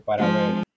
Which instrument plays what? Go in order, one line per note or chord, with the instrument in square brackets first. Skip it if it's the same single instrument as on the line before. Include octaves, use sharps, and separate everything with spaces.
[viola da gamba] F3 [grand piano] G#3
[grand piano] C4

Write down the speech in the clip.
para ver